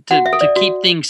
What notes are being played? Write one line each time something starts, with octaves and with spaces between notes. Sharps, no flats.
F#4 F#5
E5
A4
D5
F#4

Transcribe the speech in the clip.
to to keep things